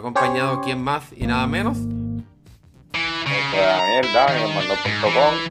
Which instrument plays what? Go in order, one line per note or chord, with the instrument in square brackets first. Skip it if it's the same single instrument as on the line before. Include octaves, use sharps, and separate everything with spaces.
[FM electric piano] C#4 G4 C5 C#5
[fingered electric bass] G#1 A#3
[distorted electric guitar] E3
C#3
D#3
A#5
E4
D#3
D4
G#2
E3